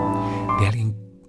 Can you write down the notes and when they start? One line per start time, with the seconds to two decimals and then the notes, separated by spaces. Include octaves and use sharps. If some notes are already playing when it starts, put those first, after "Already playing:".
Already playing: A1 G2 E3 A5 B5
0.49 C6 D6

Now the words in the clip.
de alguien